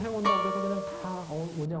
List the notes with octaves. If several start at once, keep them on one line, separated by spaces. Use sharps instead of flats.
A#4 D5 C#6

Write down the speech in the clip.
해온다고 해서 그냥 다 어, 오냐